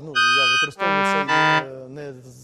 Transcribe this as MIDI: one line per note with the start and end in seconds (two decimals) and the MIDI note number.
0.15 0.64 87
0.15 0.64 90
0.15 0.64 91
0.78 1.21 55
1.28 1.58 51
1.28 1.58 81
1.28 1.58 83